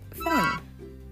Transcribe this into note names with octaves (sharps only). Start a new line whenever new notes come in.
B5 C#6 E6 F6 G6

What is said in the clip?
fun